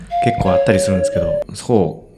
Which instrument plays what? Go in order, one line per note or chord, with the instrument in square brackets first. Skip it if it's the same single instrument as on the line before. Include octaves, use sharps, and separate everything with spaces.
[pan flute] F5
C#5
D5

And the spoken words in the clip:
結構あったりするんですけどそ